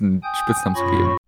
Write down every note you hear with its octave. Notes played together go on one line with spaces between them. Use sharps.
G5 G#5 D#6 G6
F#2 F4 C#5 B5 C#6 A#6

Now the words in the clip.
einen Spitznamen zu geben.